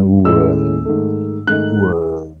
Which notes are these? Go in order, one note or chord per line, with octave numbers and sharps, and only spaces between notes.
A2 G#3 C#4 E6
G#2 D#3 A3
G#2 D#3 A3 D#4 F#6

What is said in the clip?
ou, euh, ou euh,